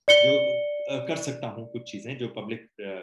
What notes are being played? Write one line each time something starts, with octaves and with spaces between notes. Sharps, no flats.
D5 C#7 G7